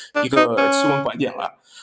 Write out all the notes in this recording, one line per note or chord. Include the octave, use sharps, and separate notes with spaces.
D4
D#4
C#4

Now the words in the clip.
一个气温拐点了。